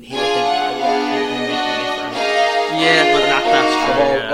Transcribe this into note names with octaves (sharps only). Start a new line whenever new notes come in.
D4 F4 G#4 G#5
F#5
B3 D4 G#4 F5
D#5
D4 F#4
A#3 D#4 G#4 F5
D4 F4 G#4 D5
D#5
A#3 D#4 F#4 F5